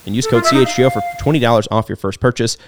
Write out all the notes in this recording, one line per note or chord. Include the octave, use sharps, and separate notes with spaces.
A4
F4
E5
D#4
F5